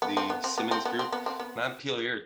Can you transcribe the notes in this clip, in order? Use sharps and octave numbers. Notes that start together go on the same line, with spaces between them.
B3
C4
B3
C4
B3
C4
B3
C4
B3
C4
B3